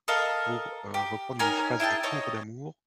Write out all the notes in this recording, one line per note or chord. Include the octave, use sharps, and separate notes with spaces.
A4 A#4 D#5 F5
G4
C#4 D#4 A#4 G#5
E4 G#4 G5 A5
D#4 C#5 D#5